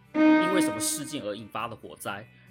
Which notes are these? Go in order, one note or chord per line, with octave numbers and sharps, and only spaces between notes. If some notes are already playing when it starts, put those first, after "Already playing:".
D#4